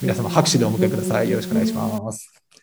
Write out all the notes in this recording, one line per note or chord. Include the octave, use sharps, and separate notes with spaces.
F#3
F3
F3
F#3
F#3
F#3
A3
A3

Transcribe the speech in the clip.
皆様拍手でお迎えください。よろしくお願いします。